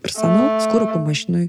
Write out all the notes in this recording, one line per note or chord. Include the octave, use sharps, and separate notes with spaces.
A3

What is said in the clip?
персонал скоропомощной